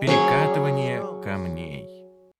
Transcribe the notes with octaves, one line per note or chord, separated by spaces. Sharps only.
F#3 C#4 G#4 C#5